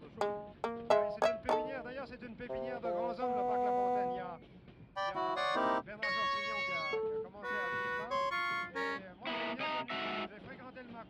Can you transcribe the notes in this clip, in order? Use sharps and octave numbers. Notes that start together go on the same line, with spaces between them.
G#3
A#3
G#3 E5
C#5 D#5 E5
D#3 D#4 A4
C3
F3
B3
D5 G5 B5
E4 F#4
C#5 D5 F#5 C6 C#6 D#6
A#3 C4 D#4 E4 G4
C#5 A#6
A4
F#4 B4
C#5 C6
F4 C#6
C#4 A#4
A#3 B3 E4
C3 D#5 G#5 A#5
G#2 F#4 E5